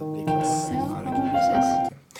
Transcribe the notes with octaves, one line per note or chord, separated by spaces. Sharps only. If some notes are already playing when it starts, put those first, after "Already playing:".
Already playing: D#3
D#3 G5
G1
C4 G5
F5
C4 G5